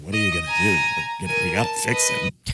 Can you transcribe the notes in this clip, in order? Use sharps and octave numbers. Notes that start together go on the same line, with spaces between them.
D#5
G#5 A#5
A#4 G#5
A5
B4 D#5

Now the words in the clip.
what are you gonna do? You were, you know, we got to fix him.